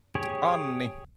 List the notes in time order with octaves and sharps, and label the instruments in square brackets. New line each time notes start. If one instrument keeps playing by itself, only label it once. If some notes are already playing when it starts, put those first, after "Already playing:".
[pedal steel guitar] G4 G#4 C#5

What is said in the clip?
Anni.